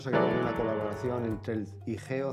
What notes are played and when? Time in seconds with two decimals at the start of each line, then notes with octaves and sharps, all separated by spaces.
0.13 E3 F#3 G#3 A4 D5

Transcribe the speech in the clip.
se creó con una colaboración entre el IGEO,